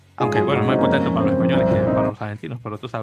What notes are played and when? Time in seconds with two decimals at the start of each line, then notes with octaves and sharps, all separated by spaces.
0.20 G#2 F4 G#4
0.36 F#3 F4 G#4
0.53 G#2 D#4 F#4
0.63 C#4
0.70 G#2 C4 D#4
0.79 A#3 C#4
0.87 F2
1.04 F2
1.20 C#3 C4
1.37 F2
1.53 C2 C4
1.71 A#2
1.87 C4 D#4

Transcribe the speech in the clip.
Aunque, bueno, es más importante para los españoles que para los argentinos, pero tú sabes